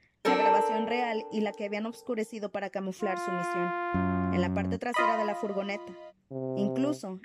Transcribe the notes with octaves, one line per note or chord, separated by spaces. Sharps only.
C4 D4 A4 A#4
F4
F#2
F4 D#5 B5
C3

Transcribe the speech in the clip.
la grabación real y la que habían obscurecido para camuflar su misión, en la parte trasera de la furgoneta. Incluso,